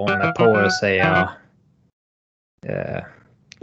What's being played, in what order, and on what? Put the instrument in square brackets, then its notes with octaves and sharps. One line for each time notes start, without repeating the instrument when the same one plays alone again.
[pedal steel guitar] G3 [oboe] F#5
[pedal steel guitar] E3 [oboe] F5
[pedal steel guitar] F3
[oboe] F5
[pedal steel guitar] F#3 [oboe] F#5
[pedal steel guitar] E3 [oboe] G5
[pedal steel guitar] F3 [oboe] F#5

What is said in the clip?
om ett par år och säga eh,